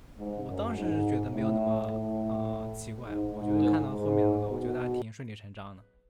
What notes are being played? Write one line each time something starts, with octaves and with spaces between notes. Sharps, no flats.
G#2
F#2
G#2
A2
A2
G#2
G#2
G#2
B2